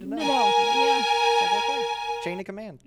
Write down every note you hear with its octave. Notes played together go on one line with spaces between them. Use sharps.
A#4 G#5